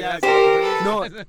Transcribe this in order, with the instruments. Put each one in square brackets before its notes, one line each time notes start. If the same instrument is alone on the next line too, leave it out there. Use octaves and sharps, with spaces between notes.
[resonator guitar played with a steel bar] G4 C5 [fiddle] A#4
[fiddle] A4 B4